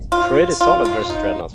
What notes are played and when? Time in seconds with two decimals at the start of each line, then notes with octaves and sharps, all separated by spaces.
0.12 F4
0.61 F4
0.85 F4
1.10 D#4